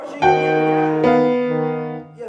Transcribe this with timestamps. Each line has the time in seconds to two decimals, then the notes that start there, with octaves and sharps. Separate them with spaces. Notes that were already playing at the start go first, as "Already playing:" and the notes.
0.22 D#3 F#4 G5
1.04 B3 F5
1.47 D#3